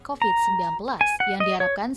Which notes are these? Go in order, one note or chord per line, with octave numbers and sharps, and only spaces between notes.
A#5
G#5
F#5
D#5
C#5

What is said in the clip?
COVID-19 yang diharapkan